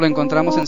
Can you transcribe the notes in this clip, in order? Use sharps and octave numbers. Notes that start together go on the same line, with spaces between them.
C4
D#4